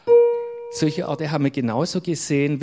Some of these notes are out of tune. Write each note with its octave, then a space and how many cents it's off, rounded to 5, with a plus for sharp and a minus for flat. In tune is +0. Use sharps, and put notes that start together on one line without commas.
A#4 +25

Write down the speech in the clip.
Solche Orte haben wir genauso gesehen.